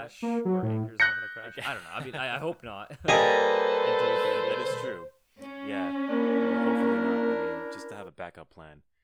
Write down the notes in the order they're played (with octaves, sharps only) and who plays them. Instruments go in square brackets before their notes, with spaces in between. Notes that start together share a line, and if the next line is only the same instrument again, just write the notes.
[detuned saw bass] A#3
F#3
A2
[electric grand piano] F#6 G6 A#6 C#7
[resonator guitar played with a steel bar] G3 A#3 [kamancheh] A4 B4 [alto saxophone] C5 [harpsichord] D#5 G#5 D#6
[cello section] C#4
[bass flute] A#3 [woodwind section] D4 E4 A#4